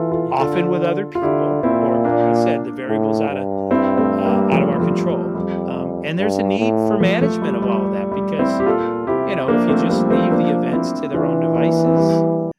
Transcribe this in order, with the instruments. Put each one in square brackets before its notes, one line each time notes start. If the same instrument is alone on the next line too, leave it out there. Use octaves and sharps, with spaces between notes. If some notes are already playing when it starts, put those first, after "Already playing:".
Already playing: [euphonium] E3 [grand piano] F4 A4
[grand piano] F4 A4
[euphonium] D3 [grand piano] F4 A4
[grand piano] F4
[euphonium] D3 [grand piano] E4 G4
[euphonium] A#2 [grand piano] C4 E4
[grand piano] A#3 D4
[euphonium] A2
G2
[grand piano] C4 E4
A3 C4
G3 A#3
F3 A3
G3
F3 A3
G3
[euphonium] F2 [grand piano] G3
[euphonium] G2
A2
[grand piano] F3 A3
F3 A3
G3
G3
G3
C4 E4
G4
[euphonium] A#2 [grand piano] F4 A4
[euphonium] C3 [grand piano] E4 G4
[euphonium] F3 [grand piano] A#3 D4
[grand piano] A3 C4
G3 A#3
A3 C4
A#3 D4
C4 E4
[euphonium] E3 [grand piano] D4 F4
[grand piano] A#3 D4
C4
G3 A#3